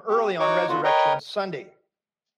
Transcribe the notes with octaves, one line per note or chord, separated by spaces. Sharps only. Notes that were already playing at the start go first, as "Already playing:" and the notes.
B3 G4
D#4 F#4 C#5 C#6 D6
D3 B3 F4 F#4
A#4 B4 C#5 D#5 G5 A#5